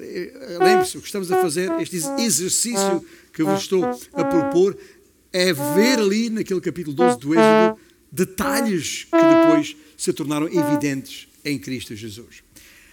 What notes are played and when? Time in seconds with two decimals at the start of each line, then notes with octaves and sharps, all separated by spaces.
0.60 F#4
1.32 F#4
1.68 E4
2.03 C#4
2.74 G3
3.45 G3
3.81 B3
4.16 C#4
5.58 D4
7.00 B3
7.36 A3
8.43 C#4
9.14 E4
10.56 D4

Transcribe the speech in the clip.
Eh, lembre-se, o que estamos a fazer, este exercício que vos estou a propor, é ver ali naquele capítulo 12 do Êxodo detalhes que depois se tornaram evidentes em Cristo Jesus.